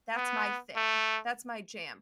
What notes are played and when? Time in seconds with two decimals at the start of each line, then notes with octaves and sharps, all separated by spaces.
0.16 B3
0.76 A3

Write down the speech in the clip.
That's my thing. That's my jam.